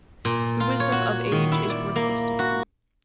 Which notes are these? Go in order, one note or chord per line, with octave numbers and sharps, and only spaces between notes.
A#2
F4
C#5
F#4
D#3
E4
D5
A#3
F#4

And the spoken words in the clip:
The wisdom of age is worthless to him.